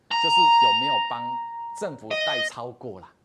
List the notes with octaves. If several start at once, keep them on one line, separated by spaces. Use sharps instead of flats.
A#5
D#5